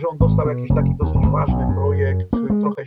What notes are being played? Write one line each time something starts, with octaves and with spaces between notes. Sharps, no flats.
G#1
B2
F1
D#2
D#1
G1
B1
F#2
A#3
G#3